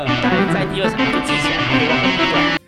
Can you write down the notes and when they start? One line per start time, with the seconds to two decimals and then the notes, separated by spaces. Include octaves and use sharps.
0.08 B2 D4
0.24 B3
0.32 F#3
0.39 G3
0.48 E3
0.58 D3
0.84 A3
0.99 B2 C4
1.13 D4
1.29 D3 D4
1.44 E3 D4
1.59 B2 D4
1.70 C3
1.73 C4
1.79 B2
1.89 C3 B3
2.03 F#3 C4
2.19 F#3 E4
2.34 E3 D4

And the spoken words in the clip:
在在第二场他就记起来，然后就忘了 B 段了。